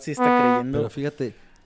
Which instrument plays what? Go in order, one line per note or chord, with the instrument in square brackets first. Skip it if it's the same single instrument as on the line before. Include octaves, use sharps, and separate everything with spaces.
[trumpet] B3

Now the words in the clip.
sí está creyendo. Pero fíjate,